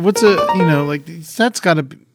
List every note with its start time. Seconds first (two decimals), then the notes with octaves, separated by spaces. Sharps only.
0.16 A#4
0.27 C#6
0.38 D5
0.49 A#5
0.60 A#4